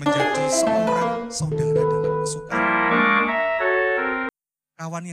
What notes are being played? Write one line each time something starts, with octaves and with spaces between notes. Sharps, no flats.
D4
G#4
C4
E4
A3
B4
A#3
D#3
A4
B4
B4
F3 G3 A#3 E4 A#4
G#3 A#3 D4 A#4 C#6 D6
E5 A#5
F#4 A4 C#5
C4 A#4